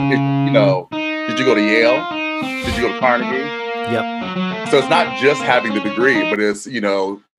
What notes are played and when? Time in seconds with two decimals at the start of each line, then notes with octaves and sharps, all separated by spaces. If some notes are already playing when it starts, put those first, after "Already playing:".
Already playing: C#3
0.93 D#4
1.82 D#4
1.96 F4
2.11 D#4
2.43 C4
2.64 C4
2.72 A#3
3.01 A#3
3.21 A3
3.32 A#3
4.22 F#3
4.36 F#3
4.51 A3
4.66 A#3
4.81 C4
4.93 A#3
5.06 C4
5.40 A#3
5.51 A#3
5.55 C4
5.70 C#4
5.86 C#4
6.00 C#4
6.15 D#4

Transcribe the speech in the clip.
if, you know, did you go to Yale? Did you go to Carnegie? Yep. So it's not just having the degree, but it's you know